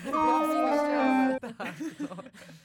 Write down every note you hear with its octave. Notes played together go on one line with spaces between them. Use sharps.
D#4 A#5 D6
D5
D#5
F5
G5
D4 A5
C4